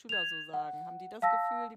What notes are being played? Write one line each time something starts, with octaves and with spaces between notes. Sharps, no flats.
G#6 F7
F#5
F5 A5 E6 A#6